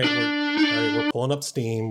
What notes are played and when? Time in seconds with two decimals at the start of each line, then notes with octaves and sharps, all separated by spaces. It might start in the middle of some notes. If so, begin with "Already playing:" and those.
0.04 D4
0.57 D#4
0.63 D4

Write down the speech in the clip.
right, We're all right. We're pulling up Steam.